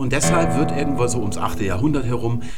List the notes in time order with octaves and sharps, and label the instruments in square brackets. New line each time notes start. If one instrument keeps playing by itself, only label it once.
[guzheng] E2 A2